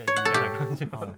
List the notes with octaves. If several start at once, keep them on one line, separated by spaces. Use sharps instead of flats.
C#5
F#5
A4
G4